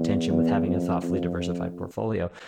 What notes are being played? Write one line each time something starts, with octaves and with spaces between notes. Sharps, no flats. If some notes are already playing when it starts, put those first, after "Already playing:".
Already playing: E2
E2
F2
F2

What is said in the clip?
tension with having a thoughtfully diversified portfolio.